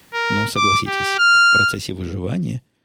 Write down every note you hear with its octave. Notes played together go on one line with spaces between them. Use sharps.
A#4
D6
G4
F6